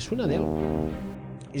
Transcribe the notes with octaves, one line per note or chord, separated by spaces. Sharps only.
D#2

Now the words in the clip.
suena de algo. Y